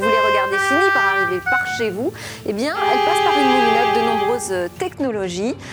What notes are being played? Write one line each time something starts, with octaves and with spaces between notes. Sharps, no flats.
C5
G4
F#5
F#5
G4 G#4